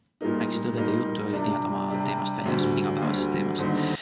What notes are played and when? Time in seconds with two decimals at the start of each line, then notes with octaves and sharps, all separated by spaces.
0.21 A#2 G3 A#3 D#4
0.77 A#2 G3 A#3 D#4
1.33 C3 G3 D4
1.90 C3 G3 D4
2.45 D2 D3 G3
3.02 D2 D3 G3
3.58 D#2 D3 G3 C4 D#4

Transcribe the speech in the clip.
rääkisid õdede juttu, olid nii-öelda oma teemast väljas mm, -hmm. igapäevasest teemast.